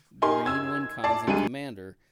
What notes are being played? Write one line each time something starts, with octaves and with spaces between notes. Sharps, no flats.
D#4 G4 A#4 G#5 C6
E6 G#6
D5 A5 D6 C7
D2 G3 G#3 D4 D#7